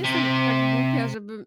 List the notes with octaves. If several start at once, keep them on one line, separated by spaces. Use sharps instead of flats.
C3